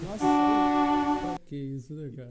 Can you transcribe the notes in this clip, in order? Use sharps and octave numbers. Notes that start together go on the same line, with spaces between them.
D4 F#4